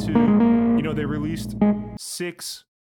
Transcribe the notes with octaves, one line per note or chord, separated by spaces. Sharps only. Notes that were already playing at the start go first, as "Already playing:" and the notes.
Already playing: A#1 G#2
A#3
G#3
A#3
G#3